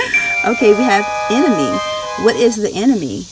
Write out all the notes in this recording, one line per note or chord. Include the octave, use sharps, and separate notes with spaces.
G3 F5 D7
D4 B4 D#5 G#5
C5 C6
B4 G#5